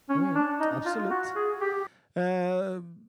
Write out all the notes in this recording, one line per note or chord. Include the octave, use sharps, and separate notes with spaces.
C#4
D4
D#4
F4
F#4
G#4
G4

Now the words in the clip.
Mm, absolutt. Eh,